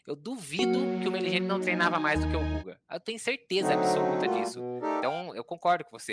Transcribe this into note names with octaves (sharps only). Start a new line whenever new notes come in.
F#3 A#3 F#4
D#4 G#5
D#2
D3 F#3 A3 C4 D#4 F#4
G3 A3 A#3 F4 F#4
B2
A3 D#4 G4 A4 A#4 D5
F5 G5